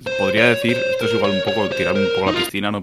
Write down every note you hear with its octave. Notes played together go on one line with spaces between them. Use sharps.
C5
C#5
C5
A#4
C#5
C#5
C5
A#4
D#4
F4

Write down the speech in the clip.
podría decir, esto es igual un poco, tirar un poco la piscina, ¿no?